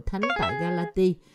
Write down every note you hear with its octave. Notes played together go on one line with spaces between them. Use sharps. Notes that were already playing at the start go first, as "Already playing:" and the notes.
C#5
F5
G#4
E5
G#4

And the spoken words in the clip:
thánh tại Galati